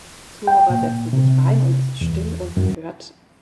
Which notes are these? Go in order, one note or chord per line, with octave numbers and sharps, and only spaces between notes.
G5
A#2
C3
E2
F#2